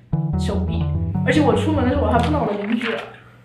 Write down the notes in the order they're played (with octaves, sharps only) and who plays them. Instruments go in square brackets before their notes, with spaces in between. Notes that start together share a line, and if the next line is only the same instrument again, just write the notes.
[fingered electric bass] D3 E3
E2 F#3
E2 F#3
E3
E2
D3
G2 E3
D3 F#3
G2
G2
E2
E2
B2 E3